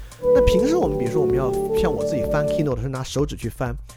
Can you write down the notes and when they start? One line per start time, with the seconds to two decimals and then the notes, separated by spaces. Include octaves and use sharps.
0.21 D3 F#3 A3 B4
0.51 A4
0.80 G4
1.09 F#4
1.39 G4
1.68 A4
1.97 D5
2.27 D5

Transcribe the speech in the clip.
那平时我们比如说我们要像我自己翻 Keynote 是拿手指去翻，